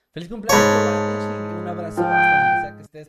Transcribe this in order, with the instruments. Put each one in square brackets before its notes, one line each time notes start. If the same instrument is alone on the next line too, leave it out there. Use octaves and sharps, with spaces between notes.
[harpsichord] G#2 C#5 [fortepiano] A5 B5
[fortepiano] F3 [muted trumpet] G5